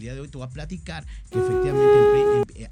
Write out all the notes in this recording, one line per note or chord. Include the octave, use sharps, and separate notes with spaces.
F#4
G#4